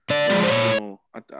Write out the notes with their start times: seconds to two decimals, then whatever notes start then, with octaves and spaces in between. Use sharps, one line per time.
0.10 D3 D5
0.30 F3 G#3
0.44 C5
0.50 A#2 C#5